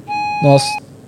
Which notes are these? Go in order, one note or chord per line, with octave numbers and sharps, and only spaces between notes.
G#5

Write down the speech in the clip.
nós